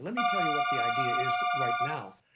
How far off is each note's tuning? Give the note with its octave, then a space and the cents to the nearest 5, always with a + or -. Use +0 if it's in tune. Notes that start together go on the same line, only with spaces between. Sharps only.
F5 +40 D6 +15